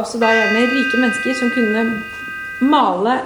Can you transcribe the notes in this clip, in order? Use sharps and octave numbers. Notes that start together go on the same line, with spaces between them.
D#6 G6 B6 D#7 F7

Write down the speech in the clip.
også da gjerne rike mennesker som kunne male